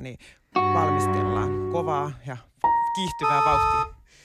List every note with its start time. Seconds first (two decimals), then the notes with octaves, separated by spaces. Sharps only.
0.56 G2 F#4
2.64 A#5
3.23 A4 D#6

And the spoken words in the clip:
niin valmistellaan kovaa ja kiihtyvää vauhtia.